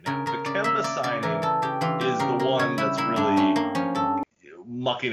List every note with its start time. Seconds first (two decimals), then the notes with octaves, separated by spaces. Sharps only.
0.06 C#3 A#4
0.26 C#3 A#4
0.45 C#3 D5
0.64 A#3 E5
0.84 A#3 D5
1.03 C#3 D5
1.23 E3 A#4
1.42 C#3 A4
1.62 C#3 G4
1.81 E3 F4
2.01 G3 G4
2.20 C#3 A#4
2.39 A#3 A#4
2.59 C#3 C#5
2.78 G3 E4
2.97 A#3 E4
3.16 G2 D4
3.36 A3 C#4
3.56 G2 A#3
3.75 F3 C#4
3.95 G2 A4